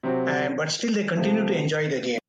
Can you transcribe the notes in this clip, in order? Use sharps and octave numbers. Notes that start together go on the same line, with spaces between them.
C3 F#3 C4 F#4
C3 F3 A3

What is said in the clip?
but still they continue to enjoy the game.